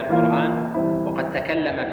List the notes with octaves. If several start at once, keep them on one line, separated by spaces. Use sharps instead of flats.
E3 A#3 F4
E3 G3 C4 E4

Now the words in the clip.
القرآن وقد تكلم